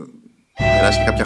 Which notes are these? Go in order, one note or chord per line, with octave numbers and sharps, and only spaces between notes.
C2 G#2 F#3 E5 G5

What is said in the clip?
περάσει και κάποια